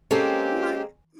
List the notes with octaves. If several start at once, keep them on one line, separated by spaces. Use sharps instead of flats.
G#3 A#3 C4 C#4 G4 A4